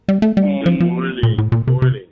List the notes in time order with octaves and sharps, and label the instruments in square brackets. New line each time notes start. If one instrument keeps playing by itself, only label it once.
[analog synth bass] G3
A3
G3
F3
F3
A#2
A2
A#2
C3
C3